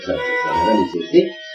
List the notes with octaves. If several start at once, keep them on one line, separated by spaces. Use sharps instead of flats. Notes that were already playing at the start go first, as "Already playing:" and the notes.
B4
A#5